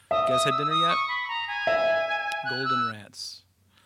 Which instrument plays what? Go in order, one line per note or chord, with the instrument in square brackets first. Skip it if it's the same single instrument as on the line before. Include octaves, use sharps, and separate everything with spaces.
[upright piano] E5 [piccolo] D#6
[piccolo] D#6
E6
E6
D#6
C#6
B5
A#5
G#5
[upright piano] E5
[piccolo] F#6
E6